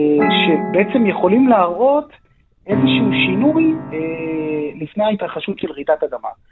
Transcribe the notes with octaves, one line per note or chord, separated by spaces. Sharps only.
F#3 G#3 A3 G#5 E6 B6
G1 C3